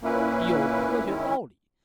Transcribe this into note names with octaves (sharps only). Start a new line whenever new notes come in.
A#2 A#3 C#4 E4 B4
D#3 G#3 C#4 E4